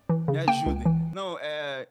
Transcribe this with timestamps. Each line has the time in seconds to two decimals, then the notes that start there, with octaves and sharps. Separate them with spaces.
0.09 E3
0.28 C#3
0.48 A#3 G5
0.66 C#2
0.86 E3